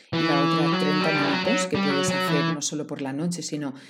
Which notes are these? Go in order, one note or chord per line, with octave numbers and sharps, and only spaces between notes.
E3
F#3
G3
D3
E3
F#3
F#3
G3
F#3
F#3
E3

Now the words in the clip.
y la otra 30 minutos que puedes hacer no solo por la noche, sino